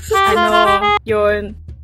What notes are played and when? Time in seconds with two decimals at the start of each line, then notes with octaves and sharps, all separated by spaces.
0.14 G4
0.36 F4
0.52 F4
0.65 G4
0.82 G#4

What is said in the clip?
ano, yun.